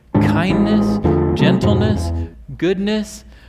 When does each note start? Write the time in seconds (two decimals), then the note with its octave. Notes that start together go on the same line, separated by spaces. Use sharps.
0.14 D2 G#2 D#3 D4
0.49 A1 E3 G3 G#3
1.04 E2 D3 F3 A3
1.39 C3 F#3 A3
1.62 F2 G#2 B2
1.95 E2